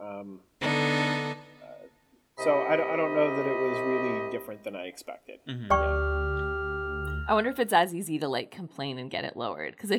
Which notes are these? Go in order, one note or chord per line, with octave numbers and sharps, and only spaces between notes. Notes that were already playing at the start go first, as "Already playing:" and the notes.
D3 B3 D4 D#4 A4
C2 C3 G4 D#5 B5
D2 G4 D5 G5 C#6 F6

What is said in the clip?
Um, uh, so I don't, I don't know that it was really different than I expected. Mm-hmm. Yeah. I wonder if it's as easy to like complain and get it lowered because I